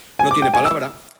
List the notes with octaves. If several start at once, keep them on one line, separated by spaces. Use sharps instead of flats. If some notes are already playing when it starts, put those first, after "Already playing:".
G#5
D6
G5
G#5
E6